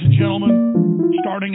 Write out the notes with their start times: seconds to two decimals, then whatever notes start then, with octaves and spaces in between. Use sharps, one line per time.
0.05 A2 C#3
0.20 E4
0.46 A#3 D5
0.74 E3 F3 G#3 D4 F4
0.99 E4 F4
1.18 F#5